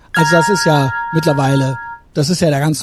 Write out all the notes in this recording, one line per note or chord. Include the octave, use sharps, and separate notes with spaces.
A#5 F6 G#6